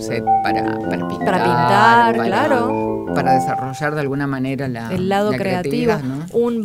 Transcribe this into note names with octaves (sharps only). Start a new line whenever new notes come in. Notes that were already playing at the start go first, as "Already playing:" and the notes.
Already playing: A2
C5
G5
A2 E4
E4
F2 C5
C6
F2 F5
A#4
F5
F5
A#2 E5
E5
A2 C5
A#5
A5
G4
F2 C5
G5